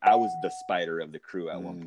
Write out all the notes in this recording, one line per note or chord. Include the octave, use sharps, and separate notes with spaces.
F#5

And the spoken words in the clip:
I was the Spider of the crew at one Mm.